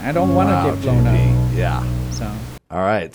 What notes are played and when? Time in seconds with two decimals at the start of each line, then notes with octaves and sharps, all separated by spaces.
0.14 G1 C#4
0.86 B1 B2
1.55 B1